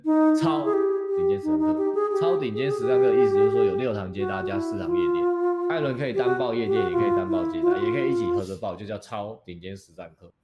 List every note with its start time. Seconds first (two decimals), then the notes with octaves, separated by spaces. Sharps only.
0.05 D#4
0.40 E4
0.65 G#4
0.73 G4
1.09 G4
1.43 D#4
1.59 D#4
1.78 G4
1.95 G#4
2.12 G4
2.54 G#4
2.62 G4
2.71 G#4
2.80 G4
4.18 F#4
4.52 E4
4.86 F4
6.14 G4
6.24 F#4
6.67 G4
6.76 F#4
6.93 F4
7.27 E4
7.62 F4
7.71 F#4
7.81 F4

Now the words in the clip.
超顶尖实战课，超顶尖实战课意思就是说有六堂接搭加四堂夜店，艾伦可以单报夜店，也可以单报接搭，也可以一起合着报，就叫超顶尖实战课。